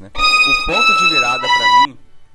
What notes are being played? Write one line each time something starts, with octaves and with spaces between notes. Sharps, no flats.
D#6
E6
B5